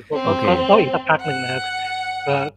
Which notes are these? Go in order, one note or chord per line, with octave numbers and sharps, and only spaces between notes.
C4
F#5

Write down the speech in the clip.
โอเคต้องอีกสักพักหนึ่งนะครับก็